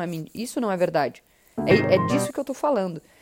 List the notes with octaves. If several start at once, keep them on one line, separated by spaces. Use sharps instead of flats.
D2
G#2 C3 D#3 A#6 C7 E7
C#5
C6
B2 G3 D5